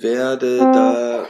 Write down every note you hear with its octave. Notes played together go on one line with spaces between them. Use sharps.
C4